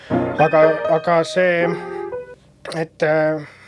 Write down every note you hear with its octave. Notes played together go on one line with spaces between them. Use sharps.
F#1 B1 C#4 F4
G6 A6 D#7
G#4 A#4 D5 G6
D#5
F3 G4 G#4
B4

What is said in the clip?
aga, aga see, et äh,